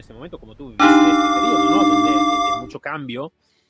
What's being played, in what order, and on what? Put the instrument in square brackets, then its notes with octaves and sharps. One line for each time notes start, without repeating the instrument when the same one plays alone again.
[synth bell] D4 D#4 G4 [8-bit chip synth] F5 D6